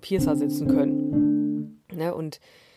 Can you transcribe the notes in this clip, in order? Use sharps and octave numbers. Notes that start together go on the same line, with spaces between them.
D3 C4
D3 C4
D3 A3 D4